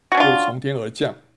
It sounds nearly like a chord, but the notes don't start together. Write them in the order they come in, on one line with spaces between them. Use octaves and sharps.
F#4 C#4 D4 F4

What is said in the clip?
就从天而降